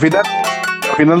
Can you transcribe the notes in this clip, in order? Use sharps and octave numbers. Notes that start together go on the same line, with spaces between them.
A#5
G4 G5 A5
F#4 G4 C5 E5
F#4 F#6
D4 A4 C5